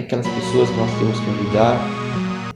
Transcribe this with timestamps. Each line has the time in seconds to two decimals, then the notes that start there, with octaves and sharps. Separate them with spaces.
0.24 A#2 F#3 B5
0.87 A#2 G#3 C#6
1.50 B2 G#3 C#6
1.82 D#6
2.13 A#2 F#3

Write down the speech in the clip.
aquelas pessoas que nós temos que ajudar.